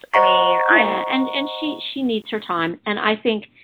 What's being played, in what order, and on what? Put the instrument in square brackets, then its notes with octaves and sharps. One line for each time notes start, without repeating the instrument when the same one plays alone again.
[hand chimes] C5 D#5 F#5 A#5 C#6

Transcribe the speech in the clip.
I mean, Yeah, and and she she needs her time, and I think